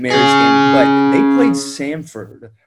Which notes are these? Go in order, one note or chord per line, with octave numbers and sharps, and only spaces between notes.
C#4 G#4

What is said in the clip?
Mary's game, but they played Sanford